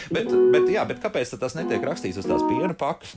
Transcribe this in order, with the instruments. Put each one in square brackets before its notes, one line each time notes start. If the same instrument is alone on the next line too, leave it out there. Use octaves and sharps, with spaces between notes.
[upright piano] G#3 B3 [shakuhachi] F#4
[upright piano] G#3 B3 [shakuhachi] F4
[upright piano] F#3 A#3 [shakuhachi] D#4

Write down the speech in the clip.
Bet, bet, jā, bet kāpēc tas netiek rakstīts uz tās piena pakas?